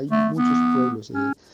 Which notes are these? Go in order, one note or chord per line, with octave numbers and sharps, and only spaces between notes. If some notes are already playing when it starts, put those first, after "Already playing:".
A3
B3
C#4